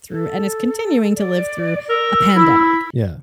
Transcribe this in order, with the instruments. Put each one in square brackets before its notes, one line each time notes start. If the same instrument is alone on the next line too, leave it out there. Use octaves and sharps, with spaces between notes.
[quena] A4
D5
[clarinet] A#4 [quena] E6
[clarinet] E4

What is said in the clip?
through and is continuing to live through a pandemic, Yeah.